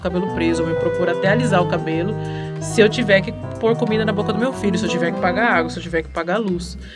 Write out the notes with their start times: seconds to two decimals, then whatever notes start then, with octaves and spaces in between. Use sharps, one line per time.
0.10 G4
0.15 A4
0.27 B2
0.52 C3 B4
0.76 C3
1.01 C3
1.24 D#3 B4
1.42 B4
1.49 A4
1.73 G4
2.61 E4
2.70 F#4
2.89 E4
2.94 F#4
3.08 C4
3.19 D#4
3.43 C3 E4
3.68 D#3 F#4
3.86 F#3
3.92 E3 G4
4.03 G4
4.16 E3 F#4
4.34 E3
4.40 F#3 F#4
4.52 E4
4.64 A3
4.88 B3 E4
4.97 F#4
5.03 G3 E4
5.13 C5
5.24 B3
5.44 B3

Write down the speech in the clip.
cabelo preso, vou me propor até alisar o cabelo, se eu tiver que pôr comida na boca do meu filho, se eu tiver que pagar água, se eu tiver que pagar luz.